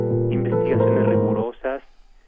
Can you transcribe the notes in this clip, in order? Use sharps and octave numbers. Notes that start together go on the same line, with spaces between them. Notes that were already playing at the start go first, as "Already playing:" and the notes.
Already playing: A#2 G3 A4 B4
A#2
G3
F3 A4 B4
A2
A#4 C5
G#3
A#4 C5
A2